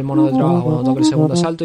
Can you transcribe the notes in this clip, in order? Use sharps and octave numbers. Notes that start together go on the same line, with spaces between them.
D#4
C4
D#3
F3
D#3
C4
D#4
D#3
F3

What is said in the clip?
el mono de trabajo cuando toque el segundo asalto